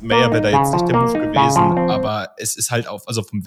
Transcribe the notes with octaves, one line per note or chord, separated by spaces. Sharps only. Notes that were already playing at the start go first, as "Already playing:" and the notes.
A#3
D#4
C#3
F3
A#3
D#4
C#3
F3
C4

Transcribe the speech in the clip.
Mayer wäre da jetzt nicht der Move gewesen, aber es ist halt auf, also vom